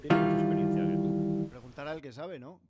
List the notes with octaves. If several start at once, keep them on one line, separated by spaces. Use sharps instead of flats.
D#3 E3 G3 F4